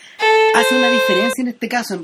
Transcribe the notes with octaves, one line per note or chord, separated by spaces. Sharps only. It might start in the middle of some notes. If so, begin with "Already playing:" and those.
A4
C5